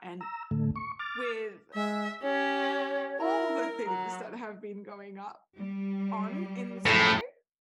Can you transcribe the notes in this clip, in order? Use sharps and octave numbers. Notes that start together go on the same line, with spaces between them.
A#5 E6
A2 D3 A3
C#6
D6 F6 A6
G#3 E5
C#4 G4 C#5
E4 A#4
F#3 A#5
G3
F#2 A2 F3 G#4